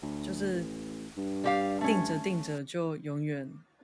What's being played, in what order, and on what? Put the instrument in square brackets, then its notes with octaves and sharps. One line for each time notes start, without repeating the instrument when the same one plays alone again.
[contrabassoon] D2
A1
G2
[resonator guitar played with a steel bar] G3 G4 F5
A3 C#4